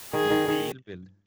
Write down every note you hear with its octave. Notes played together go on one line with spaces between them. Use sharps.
D#3 G#4
D#3
D#3